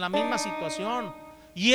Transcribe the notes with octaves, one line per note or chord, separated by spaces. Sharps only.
D4 D#4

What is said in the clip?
la misma situación. Y